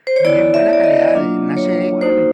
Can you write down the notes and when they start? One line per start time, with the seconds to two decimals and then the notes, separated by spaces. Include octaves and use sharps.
0.07 C5
0.16 C#5
0.24 B3 E4 D5
0.54 E5
0.73 D5
0.84 D#5
1.13 F#3 A#3 D4 F4
1.57 C#5
2.01 A#3 D#4 F#4 C5